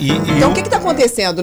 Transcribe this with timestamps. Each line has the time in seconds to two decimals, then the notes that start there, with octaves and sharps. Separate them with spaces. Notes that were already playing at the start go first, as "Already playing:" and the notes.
0.09 G#2 D#3 E3 F#3 G#3 A#3
0.28 C2 A#3 D4 E5 C6 C7
0.44 G2 D4
0.72 F3
0.86 B3 C4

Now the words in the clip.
É, e, e então o que está acontecendo?